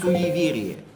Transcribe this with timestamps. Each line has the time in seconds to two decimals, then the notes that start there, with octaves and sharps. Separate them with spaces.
0.07 C5
0.15 F5
0.23 C5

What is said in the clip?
суеверие.